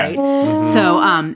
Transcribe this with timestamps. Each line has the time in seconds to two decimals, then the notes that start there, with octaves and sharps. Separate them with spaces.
0.16 C#4
0.46 D#4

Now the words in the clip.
right? So, um,